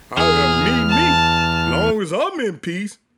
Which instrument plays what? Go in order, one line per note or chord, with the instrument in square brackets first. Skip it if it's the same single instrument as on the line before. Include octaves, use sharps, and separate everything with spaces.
[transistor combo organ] E2 F6 [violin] G#4
[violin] A5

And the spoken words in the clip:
I, uh, me, me. Long as I'm in peace,